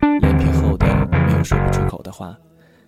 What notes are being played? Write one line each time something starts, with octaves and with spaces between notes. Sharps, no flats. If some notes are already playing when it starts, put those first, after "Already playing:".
D4
D#2 D3 E3 C4
G1 C2 D#3
F2 C#3 E3
F#1